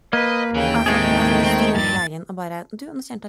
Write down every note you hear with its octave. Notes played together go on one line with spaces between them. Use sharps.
A#3 B4 D#5
D#2 C#3 E3 G5
A2 D#3 G#3 A3 C4 G#4
C4
E2 G2 A6